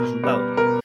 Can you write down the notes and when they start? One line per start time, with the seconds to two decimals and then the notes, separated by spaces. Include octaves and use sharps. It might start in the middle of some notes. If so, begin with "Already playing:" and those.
Already playing: B2 A#4
0.23 G3 B3
0.57 B2 A#4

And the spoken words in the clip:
resultados.